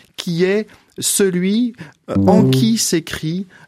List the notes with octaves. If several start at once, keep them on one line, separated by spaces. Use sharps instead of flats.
G2
F#3
C3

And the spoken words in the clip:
qui est celui euh, en qui s'écrit